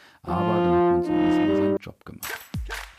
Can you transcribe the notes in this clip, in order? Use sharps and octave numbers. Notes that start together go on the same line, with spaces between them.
F3 F4
F3 D#4
G3